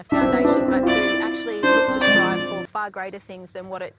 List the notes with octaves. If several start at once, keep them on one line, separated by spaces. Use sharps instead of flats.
D4 E5
C4
B3
D4
C4
C4
F4
E4 D5
D4 C5
C4
D5
G#3
F3
F3